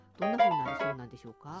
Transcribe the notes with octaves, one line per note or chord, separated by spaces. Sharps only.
G#4 C#5 D#5 G5
A#4 C#5 F5 B5
A5 B5
C#4 D#4 F5
C#4 G#4 E5 B5